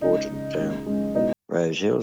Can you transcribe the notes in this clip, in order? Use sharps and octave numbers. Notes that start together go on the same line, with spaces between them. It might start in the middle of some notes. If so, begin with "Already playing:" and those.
C#2 C#3 G#3 D#4
C#2 C#3 G#3
C#2 C#3 G#3
C#2 C#3 G#3
B2 G#3 B3 D#4 E4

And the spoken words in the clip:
bought at um, Rose Hill.